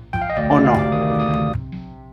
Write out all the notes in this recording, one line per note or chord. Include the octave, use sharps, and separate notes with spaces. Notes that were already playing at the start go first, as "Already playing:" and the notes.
G5
F5
D#5
D2 D5
D2 D5
F5
C3
D6
D#3 D#6
D2
D#6
D2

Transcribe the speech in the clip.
¿o no?